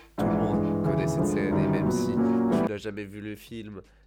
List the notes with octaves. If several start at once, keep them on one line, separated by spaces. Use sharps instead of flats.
A#1 G#2 E3
G2 E3 G#3
D#2 C#3 E3
G1 G2 D3 F3 G#3
G1 F#2 D#3 G3
A#2 F#3 B3
A#2 F#3 A#3 C#4
A2 E3 G3 B3